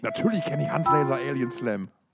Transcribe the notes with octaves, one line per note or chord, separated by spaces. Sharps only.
E5
F4 G5 B5 E6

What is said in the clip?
Natürlich kenne ich Hans Laser Alien Slam.